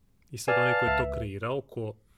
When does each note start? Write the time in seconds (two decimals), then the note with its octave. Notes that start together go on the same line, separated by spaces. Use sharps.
0.48 B4 D5 F5 G#5 A5
0.87 C#2 E5